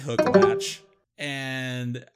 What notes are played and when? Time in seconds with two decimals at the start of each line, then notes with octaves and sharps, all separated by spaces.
0.19 D#4
0.27 B3
0.34 G3
0.42 G4